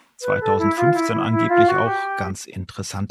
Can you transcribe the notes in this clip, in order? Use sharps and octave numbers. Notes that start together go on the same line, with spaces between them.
B4
A4
E4
F4
E4
E4
E4
F4
F#4
G4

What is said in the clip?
2015 angeblich auch ganz interessant.